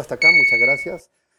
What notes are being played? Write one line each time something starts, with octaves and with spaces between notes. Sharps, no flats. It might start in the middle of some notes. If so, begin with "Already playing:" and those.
C#7